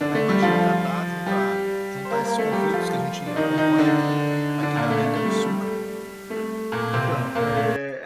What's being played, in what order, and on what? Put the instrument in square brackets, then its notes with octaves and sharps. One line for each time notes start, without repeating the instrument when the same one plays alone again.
[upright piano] D3 D4
A3
G3
F3 F4
G3 G4
C5
A#3 A#4
A#3 A#4
A3 A4
G3 G4
F3 F4
D4
D#3 D#4
D#3 D#4
D3 D4
D3 D4
A#2 A#3
A3
A3
A3
G3
A3
G3
A3
A#2 A#3
C3 C4
A#2 A#3
A3